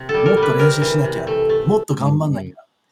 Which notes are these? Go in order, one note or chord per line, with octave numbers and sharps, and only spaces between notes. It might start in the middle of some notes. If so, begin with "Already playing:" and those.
Already playing: C3
A4
G3
A#4
G3
B4
C3 A#4
E3
C3
A3
A3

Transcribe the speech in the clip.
もっと練習しなきゃみたいな。もっと頑張んなきゃ。